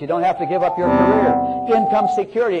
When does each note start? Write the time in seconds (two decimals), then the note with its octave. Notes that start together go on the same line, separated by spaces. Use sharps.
0.08 D5
0.37 G5
0.52 G5
0.68 A5
0.82 E2 C3 G3 A5
0.97 A5
1.12 G5
1.27 F#5
1.72 G5
1.87 G5
2.01 F#5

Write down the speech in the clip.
You don't have to give up your career. Income security.